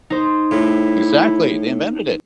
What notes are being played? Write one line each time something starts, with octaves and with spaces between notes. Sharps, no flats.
D#4 C5
A2 E4